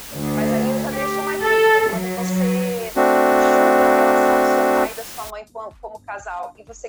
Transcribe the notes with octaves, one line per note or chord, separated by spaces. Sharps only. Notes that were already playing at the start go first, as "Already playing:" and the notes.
D2
G4
A4
F#3
A3 C4 D4 F#4